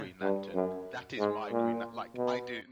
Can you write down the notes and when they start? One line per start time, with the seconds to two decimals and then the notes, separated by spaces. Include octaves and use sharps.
0.21 G2
0.54 F#2
1.19 G#2
1.51 A#2
2.16 B2